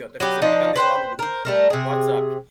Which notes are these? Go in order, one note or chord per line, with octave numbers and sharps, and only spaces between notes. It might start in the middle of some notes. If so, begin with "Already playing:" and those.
F#3 B3 G4
F3 D4 D#4
B4 C5 F#5 G5
A#4 C5
G3 A3 A#4
C3 G#4